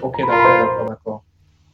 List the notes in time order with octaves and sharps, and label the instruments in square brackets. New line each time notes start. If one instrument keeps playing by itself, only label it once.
[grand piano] A#5
B5
[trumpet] F4 [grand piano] A#4 A#5
[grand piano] B5
C5 C6